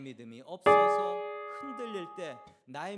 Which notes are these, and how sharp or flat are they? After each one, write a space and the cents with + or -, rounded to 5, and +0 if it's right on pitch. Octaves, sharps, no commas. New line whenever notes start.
G#4 +0 D5 -10